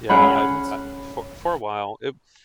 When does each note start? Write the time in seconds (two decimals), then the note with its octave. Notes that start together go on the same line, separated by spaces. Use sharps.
0.09 C#4 G#4 F#5 B5